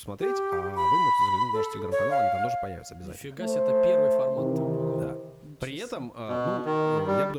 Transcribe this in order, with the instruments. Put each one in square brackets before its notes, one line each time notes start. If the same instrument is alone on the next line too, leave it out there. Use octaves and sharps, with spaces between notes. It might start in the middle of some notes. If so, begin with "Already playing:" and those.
[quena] G4
B5
A4
C#5
F5
[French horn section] A3 C5
C3 D#3 E3
[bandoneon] B2
D#3
G3